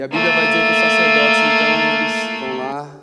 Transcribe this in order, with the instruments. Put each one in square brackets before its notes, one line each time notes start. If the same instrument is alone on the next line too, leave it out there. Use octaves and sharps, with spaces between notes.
[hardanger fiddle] A3 A#3